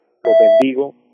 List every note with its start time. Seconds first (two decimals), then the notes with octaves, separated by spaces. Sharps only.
0.25 E5